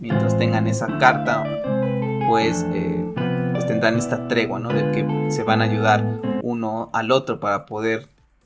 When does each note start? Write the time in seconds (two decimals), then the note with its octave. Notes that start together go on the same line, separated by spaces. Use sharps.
0.10 A2 E3 G#3 C4 F4 C5
0.88 D2 D3 A3 E4
1.07 F5
1.25 E5
1.45 D5
1.64 C3 G#3 C4 C5
1.83 B4
2.02 A4
2.21 G#4
2.40 F2 E3 A3 D4 A4
3.16 C3 F3 B3 B4
3.55 D5
3.94 B2 B3 E4
4.70 D3 G#3 B3 F4 B4
5.09 A4
5.47 A2 G#3 B3
6.24 B2 G#3 C4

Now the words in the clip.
Mientras tengan esa carta, pues eh, pues tendrán esta tregua, ¿no? De que se van a ayudar uno al otro para poder